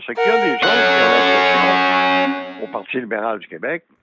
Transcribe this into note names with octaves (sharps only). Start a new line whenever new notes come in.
A#4 F#5
C#4 A4 C#5 F#5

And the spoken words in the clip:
C'est qu'il y a des gens qui ont l'impression, au Parti libéral du Québec,